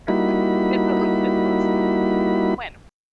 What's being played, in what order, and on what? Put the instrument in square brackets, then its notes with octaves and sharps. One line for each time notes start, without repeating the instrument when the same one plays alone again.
[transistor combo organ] G3 A#3 D#4 E4 F#4 B5